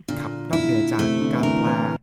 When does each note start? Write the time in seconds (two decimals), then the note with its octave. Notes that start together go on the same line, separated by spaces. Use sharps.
0.08 A#2 D3
0.53 D3 E4
0.98 C3 A3
1.21 D3
1.34 E3
1.43 D3 A#4
1.67 E3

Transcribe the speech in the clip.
ครับ นอกเหนือจากการแปล